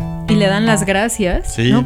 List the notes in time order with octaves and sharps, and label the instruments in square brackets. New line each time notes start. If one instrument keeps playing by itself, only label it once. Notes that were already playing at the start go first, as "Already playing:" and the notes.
Already playing: [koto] E3
E3
D#3